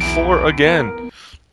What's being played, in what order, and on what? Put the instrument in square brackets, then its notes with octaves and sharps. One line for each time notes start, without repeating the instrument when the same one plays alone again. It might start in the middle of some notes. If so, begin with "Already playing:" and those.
[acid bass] B1 [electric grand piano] E2 E4 [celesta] D7
[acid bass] B3 [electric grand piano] A#4